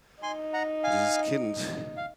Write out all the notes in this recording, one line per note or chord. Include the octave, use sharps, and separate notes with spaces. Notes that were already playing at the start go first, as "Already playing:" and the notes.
D#4 G#5 C6
F#5 A#5
F5 G#5
F5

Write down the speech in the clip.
Und dieses Kind,